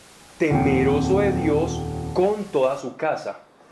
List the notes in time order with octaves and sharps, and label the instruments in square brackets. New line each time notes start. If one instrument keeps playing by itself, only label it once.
[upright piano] D#1 F2 G5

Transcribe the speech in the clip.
temeroso de Dios con toda su casa,